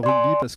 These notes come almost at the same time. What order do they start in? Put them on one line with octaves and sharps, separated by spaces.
D5 C6 G#5